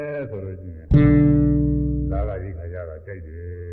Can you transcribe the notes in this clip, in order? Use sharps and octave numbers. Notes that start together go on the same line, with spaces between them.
B1 D3